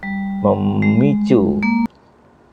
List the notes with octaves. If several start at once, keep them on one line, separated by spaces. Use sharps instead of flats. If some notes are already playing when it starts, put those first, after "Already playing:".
G3
G#3
A#3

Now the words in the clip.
memicu